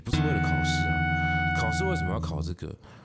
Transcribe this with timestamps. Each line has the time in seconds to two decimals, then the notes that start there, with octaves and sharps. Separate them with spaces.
0.13 E2 D3 D#3 F#5